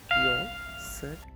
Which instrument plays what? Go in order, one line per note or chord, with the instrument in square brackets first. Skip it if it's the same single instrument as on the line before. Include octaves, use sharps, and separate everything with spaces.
[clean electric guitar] F5